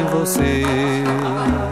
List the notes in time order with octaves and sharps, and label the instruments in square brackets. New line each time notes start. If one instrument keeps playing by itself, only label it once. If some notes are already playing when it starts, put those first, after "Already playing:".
Already playing: [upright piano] F#3
A#3